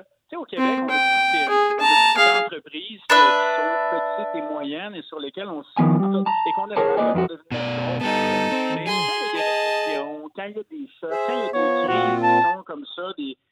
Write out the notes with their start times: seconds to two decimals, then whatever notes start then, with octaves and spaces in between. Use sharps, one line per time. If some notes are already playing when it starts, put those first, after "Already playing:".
0.58 C4
0.90 G5
1.49 G#4
1.80 A5 A#5
2.17 G#4 F5
3.10 D4 B4 E5
5.77 D#3 F3 B3 G#5
5.99 G3
6.26 A5 A#5
6.77 G#4 A#4 C5 C#5 A5
6.97 A#3 B4 D5 D#5 G#5
7.15 F2 E4 F#4
7.52 B2 D5
8.01 G3 B3 D#4 A4
8.52 C4
8.87 G#4 C6
9.35 D#5 A5
11.11 G#4 C5 E5
11.54 F3 B3 C#5
11.88 A#2 C4 F4 F#4
12.23 A5